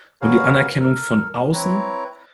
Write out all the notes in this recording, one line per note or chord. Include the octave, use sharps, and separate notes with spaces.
F#4 G#4 A#4 B4 C#5 F5
A4 A#4
C4 E4 B4 C#5 A#5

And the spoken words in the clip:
und die Anerkennung von außen?